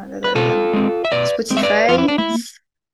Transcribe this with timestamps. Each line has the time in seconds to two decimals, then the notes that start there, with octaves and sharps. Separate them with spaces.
0.24 B4
0.35 B2 F4 A4
0.74 G#3 C4
1.05 E5
1.12 B2 B4 D5
1.50 G#3 C4
1.57 E5
1.63 B4 D5
1.89 F2 F4
1.98 E4
2.08 D4
2.18 E4